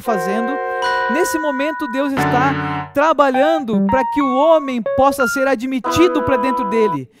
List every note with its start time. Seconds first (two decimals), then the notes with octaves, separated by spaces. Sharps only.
0.06 F#4 A#4 C5
0.82 B5 F#6 A#6
2.17 F#2 D3 F#5 A6
3.34 G5
3.73 G3
3.89 A#5
4.21 C#6
4.86 C#5
5.20 F6
5.84 B3 E4 B4